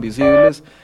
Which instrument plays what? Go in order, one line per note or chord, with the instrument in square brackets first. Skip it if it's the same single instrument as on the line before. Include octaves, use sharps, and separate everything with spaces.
[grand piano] D5